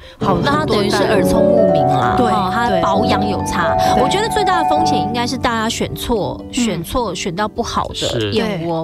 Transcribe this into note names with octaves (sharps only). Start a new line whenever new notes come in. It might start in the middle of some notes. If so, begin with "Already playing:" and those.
E1 D2 C#3 A4
G4
F#4
E4
G4
A4
F#2 D3 F#3 C#4 C#5
D5
E5
F#5
G5
G5
C#2 B2 G3 F#5
F#5
E5
F#1 F#2 D3 G3 B3 F#5
G5
A5
A5
G5
E5
F#5
D2 C#3 G3 C#4 E4 G5
A5
G5
F#5
G5
A5
F#5
G2 D3 A3 D4